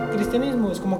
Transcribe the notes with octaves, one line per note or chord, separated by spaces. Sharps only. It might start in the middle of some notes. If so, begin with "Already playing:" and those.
Already playing: E2 D3 F3 F5